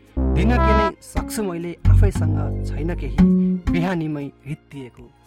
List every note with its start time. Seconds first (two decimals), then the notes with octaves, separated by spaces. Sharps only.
0.17 C2
0.57 E4
1.17 C#4
1.85 F#1
2.15 G1
3.18 F#3
3.67 C4